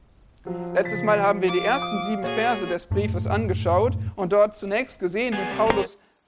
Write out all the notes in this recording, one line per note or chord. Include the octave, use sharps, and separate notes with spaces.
F3 F#3
C#3 E3 A6 B6
F5 D6
D#6
A#2 F#4 G#4 C#5
F1 F#2 A2 A3
B3 G#4
C3 G3
F1 C3 F#3 C4 A#4 A#5